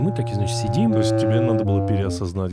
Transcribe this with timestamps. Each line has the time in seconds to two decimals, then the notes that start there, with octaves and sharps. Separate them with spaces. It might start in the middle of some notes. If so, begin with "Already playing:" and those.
Already playing: A#2
0.89 A2
1.65 G2
2.03 F2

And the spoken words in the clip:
мы такие, значит, сидим. То есть тебе надо было переосознать